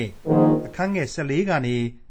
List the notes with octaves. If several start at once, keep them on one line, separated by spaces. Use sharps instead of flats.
A#1 G#2 D#3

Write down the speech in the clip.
2အခန်းငယ်14ကနေ